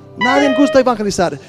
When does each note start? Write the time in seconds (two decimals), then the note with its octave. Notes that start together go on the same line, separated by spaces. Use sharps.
0.21 B5
0.28 F#5
0.35 G#4
0.42 D#5